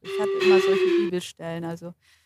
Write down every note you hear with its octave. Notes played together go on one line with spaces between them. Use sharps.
G4
F#4
G4
F#4
F4